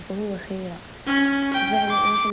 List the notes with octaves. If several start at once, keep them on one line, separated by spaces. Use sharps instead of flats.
C#4
G5
D6